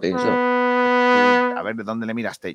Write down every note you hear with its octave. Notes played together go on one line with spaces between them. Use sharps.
B3